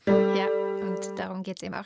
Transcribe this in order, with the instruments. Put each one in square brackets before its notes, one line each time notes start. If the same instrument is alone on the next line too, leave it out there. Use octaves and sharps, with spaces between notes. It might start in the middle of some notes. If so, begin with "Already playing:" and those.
[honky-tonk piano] G3 A4